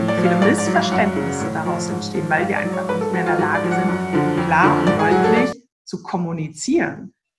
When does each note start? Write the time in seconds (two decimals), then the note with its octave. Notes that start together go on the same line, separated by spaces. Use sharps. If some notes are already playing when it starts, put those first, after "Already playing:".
Already playing: A2
0.08 D5
0.17 F3
0.25 F5
0.42 G#2 D5
0.58 D5
0.66 F#3
0.75 F5
0.92 F#2 F#5
1.16 C#3 F#3
1.41 A2
1.65 F3
1.90 G#2
2.14 F3
2.39 G#2 F5
2.56 D5
2.65 F#3
2.73 C#5
2.89 G#2 B4
3.01 A4
3.14 F3 F#4
3.26 F4
3.39 G#2 F#4
3.55 D5
3.64 F3
3.71 F#5
3.88 F#2
4.13 D3 F3
4.37 F2
4.62 D3 F3
4.87 G#2 D5
4.99 G#4
5.11 F#3 F#4
5.24 A4
5.37 D5